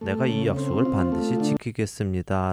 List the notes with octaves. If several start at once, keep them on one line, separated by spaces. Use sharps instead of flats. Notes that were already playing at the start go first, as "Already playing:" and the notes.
A3
C#3
C4
F4
A3
D3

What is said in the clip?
내가 이 약속을 반드시 지키겠습니다.